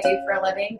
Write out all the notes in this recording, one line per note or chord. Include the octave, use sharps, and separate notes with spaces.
C#4 C#5 F5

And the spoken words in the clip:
do for a living